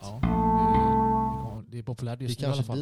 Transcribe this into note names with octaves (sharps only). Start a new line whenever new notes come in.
A#1 A3
C2